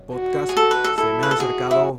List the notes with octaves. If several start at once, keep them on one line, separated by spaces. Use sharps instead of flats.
F#4
G#4
A4
B4
A4
E4 A4
B4
A4
F#4 G#4
E4